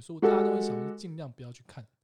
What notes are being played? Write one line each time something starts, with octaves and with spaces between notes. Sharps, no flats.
G#3 F#4 G4 A4